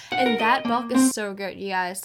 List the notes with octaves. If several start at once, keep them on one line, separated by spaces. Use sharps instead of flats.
F#5
A#4
D#5
A#3
C4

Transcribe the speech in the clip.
And that book is so good, you guys.